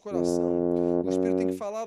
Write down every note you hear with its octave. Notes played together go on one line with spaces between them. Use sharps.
F2
F#2